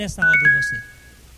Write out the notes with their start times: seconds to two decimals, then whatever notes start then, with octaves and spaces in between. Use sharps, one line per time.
0.22 F#6
0.34 C#7
0.45 G#6